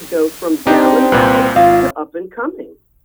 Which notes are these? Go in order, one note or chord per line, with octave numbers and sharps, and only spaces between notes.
C4 D4 D#4 G4 C5
C2 A#2 B4 C5
G#1 F4 F5